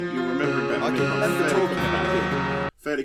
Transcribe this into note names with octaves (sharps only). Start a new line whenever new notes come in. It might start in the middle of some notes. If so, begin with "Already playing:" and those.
Already playing: F3
F4
C#3
C#3
C#3
F3
F#3
D#2
F#3
C#3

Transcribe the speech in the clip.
you're remembering better than I me. can I'm remember talking about it. it. Fairly